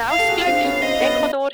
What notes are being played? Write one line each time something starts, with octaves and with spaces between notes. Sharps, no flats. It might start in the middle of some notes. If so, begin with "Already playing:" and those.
F5
G4 A4
F#4 G#4
F4 G4
C4 D4 F5
B3 C#4
C4 D#5
D4
B3 C#4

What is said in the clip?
auch das Glück, Ecuador